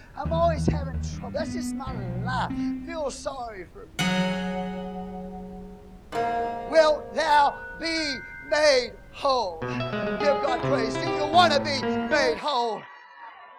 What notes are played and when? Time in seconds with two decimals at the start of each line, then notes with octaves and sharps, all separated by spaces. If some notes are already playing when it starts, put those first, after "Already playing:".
0.25 D#2 E3
0.93 D#2
1.13 G2
1.40 B3
1.86 B1 F3
2.50 C4
3.99 F#3 G#4 F#5
6.12 G#2 A#3
7.25 A#5 F#6
7.97 G6 C7
9.62 B2
9.80 E5
9.93 G#3
10.07 G#3
10.20 G#4
10.48 E4
10.63 C3
10.95 E4
11.07 G4
11.33 A2
11.83 A#3
12.11 D#4